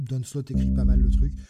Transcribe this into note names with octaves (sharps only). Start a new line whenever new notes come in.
C2
G1